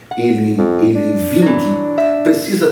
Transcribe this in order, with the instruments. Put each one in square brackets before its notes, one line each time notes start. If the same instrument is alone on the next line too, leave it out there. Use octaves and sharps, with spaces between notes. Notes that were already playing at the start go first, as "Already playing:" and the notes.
[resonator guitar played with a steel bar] F#5
[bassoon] F2
D4
[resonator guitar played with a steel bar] E3 F#3
E5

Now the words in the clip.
ele, ele vingue, precisa